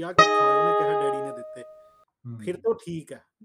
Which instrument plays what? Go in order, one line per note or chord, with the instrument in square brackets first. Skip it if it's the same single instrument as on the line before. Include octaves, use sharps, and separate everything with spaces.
[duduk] G#4 [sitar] D#5